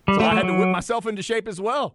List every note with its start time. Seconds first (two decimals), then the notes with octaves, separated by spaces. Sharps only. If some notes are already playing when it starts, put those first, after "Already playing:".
0.08 G3
0.20 A3
0.31 A3
0.43 F#3